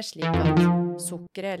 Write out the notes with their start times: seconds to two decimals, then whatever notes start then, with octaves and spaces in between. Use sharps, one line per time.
0.22 E3
0.34 F2
0.45 D#3
0.57 F3